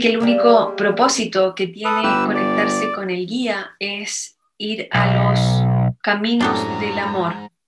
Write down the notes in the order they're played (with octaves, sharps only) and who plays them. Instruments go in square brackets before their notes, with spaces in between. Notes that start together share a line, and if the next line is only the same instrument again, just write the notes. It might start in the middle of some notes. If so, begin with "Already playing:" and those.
[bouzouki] G3 G#3 A#3
[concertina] A4 B4 D#6
[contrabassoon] G1 [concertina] G4 B4 E6
[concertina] D5
[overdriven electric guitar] B1
[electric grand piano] F#2 A2 [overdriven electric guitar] G#3 C5 [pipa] D4 G4 A4 [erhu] A#5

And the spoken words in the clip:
que el único propósito que tiene conectarse con el guía es ir a los caminos del amor,